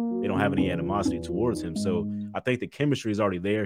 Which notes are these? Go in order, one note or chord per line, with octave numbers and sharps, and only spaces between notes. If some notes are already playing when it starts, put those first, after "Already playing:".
Already playing: A#3
F#3
C#3
E2
F3
E2
F3
D#4
G#2
G#2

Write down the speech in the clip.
they don't have any animosity towards him. So I think the chemistry is already there.